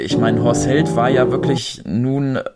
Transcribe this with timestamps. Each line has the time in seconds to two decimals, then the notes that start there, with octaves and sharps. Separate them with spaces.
0.10 E2 D3 F#3 C4
0.43 G2 D3 G3 B3
0.76 A2 E3 G3
1.09 C2 B2 F#3 C4 G4
1.41 C3 E3